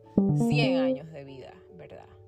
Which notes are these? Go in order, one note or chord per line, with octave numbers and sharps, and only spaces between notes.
G3
D3
A#3
D3
C4